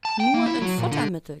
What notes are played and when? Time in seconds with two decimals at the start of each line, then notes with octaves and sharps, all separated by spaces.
0.05 A5
0.20 G5
0.34 A#3
0.46 E4
0.62 F#3
0.78 A#2
0.92 D3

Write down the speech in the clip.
nur in Futtermittel